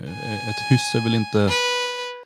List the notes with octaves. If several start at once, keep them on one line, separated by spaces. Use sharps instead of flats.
G#5
B4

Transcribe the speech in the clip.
ett hyss är väl inte